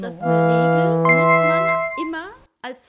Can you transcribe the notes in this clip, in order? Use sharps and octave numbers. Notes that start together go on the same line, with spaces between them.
E3 F5
E5 C6 C7